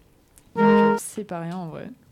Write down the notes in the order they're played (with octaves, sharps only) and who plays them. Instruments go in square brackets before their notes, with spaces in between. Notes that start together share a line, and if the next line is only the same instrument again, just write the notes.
[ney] G#3 [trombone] A#4